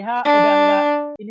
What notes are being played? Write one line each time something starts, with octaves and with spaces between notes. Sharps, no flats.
D4